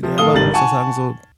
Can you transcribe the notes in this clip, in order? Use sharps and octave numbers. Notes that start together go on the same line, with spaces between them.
C3 F3
A2 A4 F5 D#6 G7
G#1 G3 A6 F#7
F#5 G#5 A5 C#6